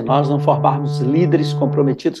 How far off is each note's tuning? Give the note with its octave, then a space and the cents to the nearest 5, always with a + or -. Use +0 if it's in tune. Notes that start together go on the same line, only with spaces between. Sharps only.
D3 -5